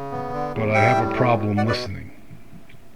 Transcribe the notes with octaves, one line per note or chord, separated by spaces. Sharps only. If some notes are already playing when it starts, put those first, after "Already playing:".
Already playing: C#3
B3
D3
E2
G3 E5 G5
A2
A3
B2
B2 D5 F#5
B4 D5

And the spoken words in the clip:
but I have a problem listening